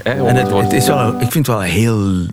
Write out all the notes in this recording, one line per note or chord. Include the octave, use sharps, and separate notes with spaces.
G2 B2
G3 B3
B2
G3 B3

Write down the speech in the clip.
Hè, en het, is wel, ik vind het wel heel...